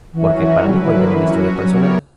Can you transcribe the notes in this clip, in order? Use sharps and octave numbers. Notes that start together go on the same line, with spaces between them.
E3 F#3 C#4 F#4
E3
D3 G3 A#3 E4 B4
F#3
E3
F#3
E3 F#3 C#4 F#4
F#3
F#3 G3 B3 E4 A#4 C#5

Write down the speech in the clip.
porque para mí cuentan una historia personal.